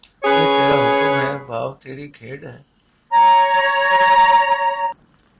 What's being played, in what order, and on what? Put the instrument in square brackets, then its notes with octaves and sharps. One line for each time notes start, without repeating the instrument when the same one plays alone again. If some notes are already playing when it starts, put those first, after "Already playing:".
[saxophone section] C#4 G#4 B4 C#5
[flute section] C#5 A#5